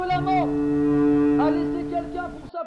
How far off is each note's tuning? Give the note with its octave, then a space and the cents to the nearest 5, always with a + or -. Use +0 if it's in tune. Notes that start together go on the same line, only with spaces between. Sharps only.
D3 -15